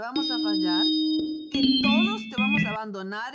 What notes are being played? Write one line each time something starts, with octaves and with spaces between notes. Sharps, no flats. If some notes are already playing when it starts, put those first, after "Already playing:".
D#4
C#4
C4
G#3
A3
G#3
E3